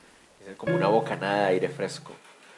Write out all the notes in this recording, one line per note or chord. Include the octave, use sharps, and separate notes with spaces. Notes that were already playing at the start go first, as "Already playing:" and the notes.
C#3 E3 F4 C#5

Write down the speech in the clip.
es como una bocanada de aire fresco?